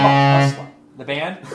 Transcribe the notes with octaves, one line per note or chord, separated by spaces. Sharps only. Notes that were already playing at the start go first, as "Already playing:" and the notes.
Already playing: C#3